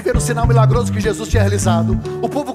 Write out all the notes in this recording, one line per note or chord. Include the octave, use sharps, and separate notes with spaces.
D3
C3
G2
D#3
G2
A2
D3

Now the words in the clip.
ver o sinal milagroso que Jesus tinha realizado, o povo